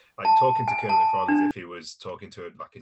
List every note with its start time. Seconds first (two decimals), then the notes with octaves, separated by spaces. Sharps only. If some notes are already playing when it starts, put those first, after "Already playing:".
0.25 A5
0.68 G#5
0.89 A5
1.28 D4